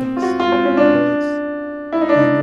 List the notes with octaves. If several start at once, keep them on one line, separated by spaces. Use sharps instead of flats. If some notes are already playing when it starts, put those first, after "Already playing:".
Already playing: C4
F4
F#4
F4
C4
C#4
D4
E4
D#4
D4
D#4